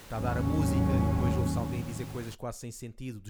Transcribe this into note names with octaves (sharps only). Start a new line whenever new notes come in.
G#1 D#2 A2 F#3 C#4